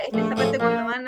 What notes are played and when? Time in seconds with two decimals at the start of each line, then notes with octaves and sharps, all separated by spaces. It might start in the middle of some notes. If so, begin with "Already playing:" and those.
0.13 A#1 A3
0.36 G#2 F3 A3 C#4
0.59 A#1 A#3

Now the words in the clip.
Es esa parte cuando van